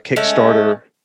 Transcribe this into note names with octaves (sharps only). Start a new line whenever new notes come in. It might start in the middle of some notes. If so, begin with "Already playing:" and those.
G#3 A3 C#4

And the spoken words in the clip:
kickstarter